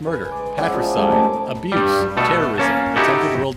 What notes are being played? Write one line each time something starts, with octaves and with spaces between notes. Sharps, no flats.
B4 G#5
G#3 D5
F3 G#3 C#4 E4 D5 F#5
F3 A#3 G#4
G#3 C4 C#4 D#4 G4 A4
E3 A3 A#3 C#4 D#4 D6
G2 G3
B2 A3 A4
A#3 C#4 A5
D#4 E4 F#4 G4 A4